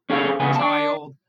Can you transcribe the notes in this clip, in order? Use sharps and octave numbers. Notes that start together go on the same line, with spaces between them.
C#4 G#4 A4 F5
C#3 B3 G#5
D5 A5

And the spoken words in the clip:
you're a child.